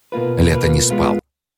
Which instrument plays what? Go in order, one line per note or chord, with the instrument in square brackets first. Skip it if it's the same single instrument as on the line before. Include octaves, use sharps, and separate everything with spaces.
[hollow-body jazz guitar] B2 A#3 F4 B4
B2 A#3 F4 B4
G#3 B3 F4